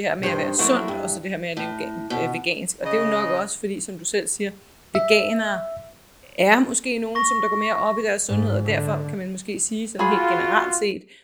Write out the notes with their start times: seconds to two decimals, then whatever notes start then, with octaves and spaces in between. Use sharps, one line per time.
0.23 G2 D#3 C5
0.58 F3 F#3 A3 A#3 E4
0.88 G2
1.57 A2
2.10 B2
2.84 C#3 D#5
4.95 E5
7.15 C#6 A#6
8.28 G#2
8.65 D3
9.99 F4 F#4 G#4 B5